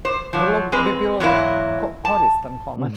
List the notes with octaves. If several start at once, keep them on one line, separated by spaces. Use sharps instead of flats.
C5
F3 F#3
G#3 C4 B4
E2 G#2 F#3 A#3 E4
A5